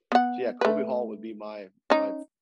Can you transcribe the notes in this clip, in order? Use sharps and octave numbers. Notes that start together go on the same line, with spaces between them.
B3 F#5
A3 B4
C#4 D#4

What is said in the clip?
so yeah, Kobe Hall would be my my